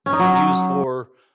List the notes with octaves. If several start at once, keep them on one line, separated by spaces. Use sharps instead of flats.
C#4
D#4
F#3